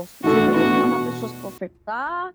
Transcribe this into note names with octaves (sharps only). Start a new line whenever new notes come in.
E3 A3 D4 F#4 A4
A2 E3 B3 D4 F#4 B4
B2